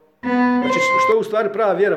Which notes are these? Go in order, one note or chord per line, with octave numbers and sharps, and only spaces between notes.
B3
C5